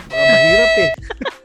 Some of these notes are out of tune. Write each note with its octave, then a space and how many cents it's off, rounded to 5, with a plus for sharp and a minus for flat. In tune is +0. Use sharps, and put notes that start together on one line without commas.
E5 -20